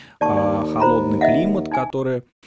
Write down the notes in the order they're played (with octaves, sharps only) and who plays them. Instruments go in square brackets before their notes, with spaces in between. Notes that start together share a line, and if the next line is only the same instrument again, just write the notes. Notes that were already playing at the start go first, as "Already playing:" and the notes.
[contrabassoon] D#2 [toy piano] D5 A5 C#6
[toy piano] D5
C5 A#5 B5
D#5 E5 F#5
D#4 G#5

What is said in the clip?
а холодный климат, который